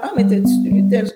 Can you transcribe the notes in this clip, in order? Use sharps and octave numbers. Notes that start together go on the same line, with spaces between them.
G3
B3
G3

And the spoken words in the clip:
Ah, mais t'as-tu lu tel.